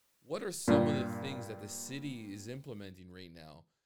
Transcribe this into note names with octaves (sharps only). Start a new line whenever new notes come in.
G2 A#2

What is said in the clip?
What are some of the things that the city is implementing right now